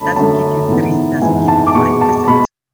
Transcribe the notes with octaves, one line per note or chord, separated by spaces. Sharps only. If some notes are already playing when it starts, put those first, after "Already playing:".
Already playing: F#2 D3 A3 A5 B5
F#2 D3 A3 A5
G#2 E3 B3
G#2 E3 B3 G#5
A5
D6
B2 G#3 B3 C#6
A5
B2 G#3 B5